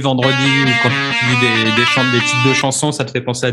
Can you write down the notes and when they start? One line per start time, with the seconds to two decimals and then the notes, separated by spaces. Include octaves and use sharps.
0.24 C#4
0.46 A#3
0.67 A#3
0.90 C#3
1.11 A#3
1.26 C#4
1.33 B3
1.55 D4
1.65 D4
1.77 E4
1.88 D4
1.98 C#4
2.20 D4